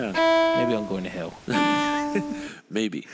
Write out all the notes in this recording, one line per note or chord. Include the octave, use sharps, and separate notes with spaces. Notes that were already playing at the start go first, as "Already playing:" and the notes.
E4
D4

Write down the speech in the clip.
know. Maybe i'm going to hell Maybe.